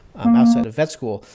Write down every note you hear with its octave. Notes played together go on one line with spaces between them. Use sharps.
A#3